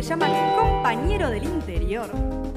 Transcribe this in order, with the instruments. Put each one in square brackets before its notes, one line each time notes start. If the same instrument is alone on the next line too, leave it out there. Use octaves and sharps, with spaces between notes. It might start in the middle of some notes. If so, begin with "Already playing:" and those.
[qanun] G3 B4 B5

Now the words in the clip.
llama Compañero del Interior.